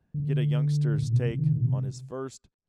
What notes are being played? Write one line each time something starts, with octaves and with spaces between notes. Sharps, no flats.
D3
A#2
C3
C3
D#3
A#2
C3